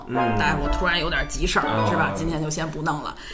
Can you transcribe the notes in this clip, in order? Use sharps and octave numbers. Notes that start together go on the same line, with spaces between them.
F4 A#4 C5 D#5 G#5
D4 E4 E5
D6
C#4 D4 A4 F#5
E4 B4 D#6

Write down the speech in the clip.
嗯大夫突然有点急事儿，哦是吧？今天就先不弄了